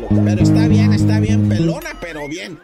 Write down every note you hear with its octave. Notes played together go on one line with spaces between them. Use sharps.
G#2
G#2 D#3
G#2
G#2
G#2
E3